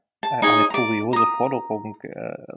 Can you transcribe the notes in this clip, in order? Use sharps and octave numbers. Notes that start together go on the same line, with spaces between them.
A5
D#4 G#4 C#5
D5 A#5
A#5 D#6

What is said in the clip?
äh, eine kuriose Forderung äh,